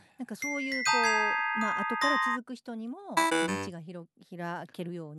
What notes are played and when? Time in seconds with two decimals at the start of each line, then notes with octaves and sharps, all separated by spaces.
0.42 C7
0.72 B6
0.86 A5 A#5 D#6 G6 D#7
1.04 G#6 C7 F7
1.61 D#6
2.01 C6 D#6 A#6
3.17 E4
3.31 E3
3.48 G2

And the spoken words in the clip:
なんかそういうこうまあ後から続く人にもこう道が広開けるよううん。